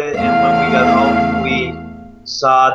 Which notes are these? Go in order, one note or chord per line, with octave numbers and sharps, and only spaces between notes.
E2 A3 F5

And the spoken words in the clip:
it and when we got home we saw